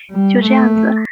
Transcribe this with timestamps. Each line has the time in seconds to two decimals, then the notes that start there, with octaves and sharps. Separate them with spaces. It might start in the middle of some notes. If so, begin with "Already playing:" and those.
0.12 G3
0.46 A3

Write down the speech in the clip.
就这样子。